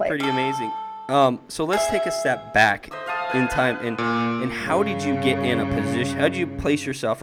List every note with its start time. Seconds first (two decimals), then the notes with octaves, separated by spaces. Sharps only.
0.20 G3 A4
1.73 G#4 E5
2.91 C5 D#5 E5 E6
3.06 E5 F5 A5 D#6
3.30 B4 G#5 A5
3.51 B4 F#5
3.98 A#2
4.60 G2 C#3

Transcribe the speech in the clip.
pretty amazing. Um, so let's take a step back in time and and how did you get in a position? How did you place yourself